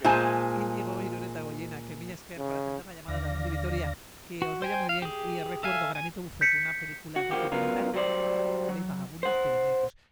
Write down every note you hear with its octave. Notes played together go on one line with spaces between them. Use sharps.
A#2 G#3 C5 G#5 A5
C#3
D#2 D3 D5 F5 A#6
F#4
C5 G5 G#5
F5
G4 G#4
A4 E5 F5 G#5
G#5
G6 B6 C#7
F#4
F3 A#3 F#4 G4
F#3 B3 C#4 F4 A#4
F#3 G3 C5 D5
F#3
C5 F#5